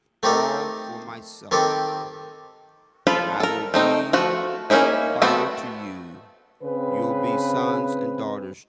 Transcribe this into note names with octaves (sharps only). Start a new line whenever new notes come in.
A3 C4 D#4 G4 A4 A#4
D#3 C4 G4 A4
F3 F4 A4 B5
A4 A#4
A3 C4 D#4
F3 A3 F#4
A#3 C#4 D#4 E4 G#4
A3 B3 C4 F#4 A4
C#3 C4 B4